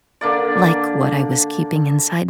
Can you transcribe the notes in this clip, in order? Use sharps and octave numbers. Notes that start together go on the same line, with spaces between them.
D3 A#3 D5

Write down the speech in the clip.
Like what I was keeping inside